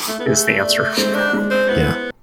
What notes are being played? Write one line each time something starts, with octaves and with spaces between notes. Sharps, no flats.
A3
B3
A3 G#4
D5
G#3 C4
D4
G#3
C4
B3 E4